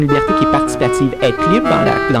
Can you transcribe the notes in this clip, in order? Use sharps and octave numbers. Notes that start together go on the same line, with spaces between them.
A4
D#4
B2
F#4
G4
D#4
E3
G4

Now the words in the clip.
liberté qui est participative. Être libre dans, dans